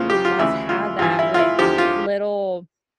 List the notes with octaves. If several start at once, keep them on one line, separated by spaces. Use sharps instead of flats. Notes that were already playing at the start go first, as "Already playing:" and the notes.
Already playing: E2 C#3 F3 F4
G4
F4
D2 C#3 E3 E4
F4
G2 E3 F4
E4
F4
E4
E2 D3 F3 G4
F4